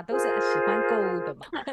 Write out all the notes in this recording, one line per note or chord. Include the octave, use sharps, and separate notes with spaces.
F4 G#4 A#4 C5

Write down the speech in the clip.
都是喜欢购物的吗？